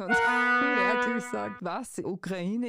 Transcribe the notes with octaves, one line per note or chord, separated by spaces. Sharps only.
A#4 F5 F#5
B3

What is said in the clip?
und Merkel sagt, was, Ukraine?